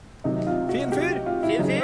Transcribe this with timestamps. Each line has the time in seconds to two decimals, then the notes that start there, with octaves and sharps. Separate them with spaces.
0.24 C3 D#3 F#3 D#4
0.47 F4
0.69 F#4
0.92 G4
1.09 G4
1.26 F4
1.43 E4
1.59 C#3 F#3 D#4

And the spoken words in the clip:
Fin fyr! Fin fyr.